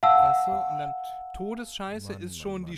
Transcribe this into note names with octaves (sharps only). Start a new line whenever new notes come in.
F5 F#5 A5 E6